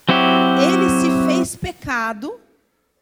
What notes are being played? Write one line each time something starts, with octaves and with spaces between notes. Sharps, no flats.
F#3 C4 E4 F#4 G4